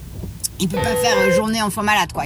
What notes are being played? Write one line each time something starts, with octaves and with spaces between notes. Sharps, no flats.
B4 A5
C5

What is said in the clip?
il peut pas faire journée enfant malade quoi.